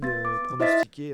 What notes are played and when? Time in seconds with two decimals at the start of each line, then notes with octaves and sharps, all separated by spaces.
0.02 B3 A6
0.25 D6
0.60 E4 C5 D#5 E5 A6 B6